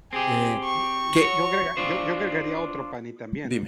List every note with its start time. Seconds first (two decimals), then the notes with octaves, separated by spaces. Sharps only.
0.13 C4 G4 G#4
0.64 C#6
1.21 F#4 C#5
1.77 D4 F4 C5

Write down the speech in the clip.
Eh, que, yo, yo, agregaría otro, Pani, también.